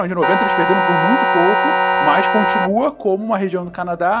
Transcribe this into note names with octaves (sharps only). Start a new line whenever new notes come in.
F#3 B4 G5 A#5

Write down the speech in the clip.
As de 90 eles perderam por muito pouco, mas continua como uma região do Canadá,